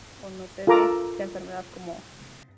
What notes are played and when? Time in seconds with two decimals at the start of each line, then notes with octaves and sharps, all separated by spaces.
0.67 F4 A4 A#4 A#5 D6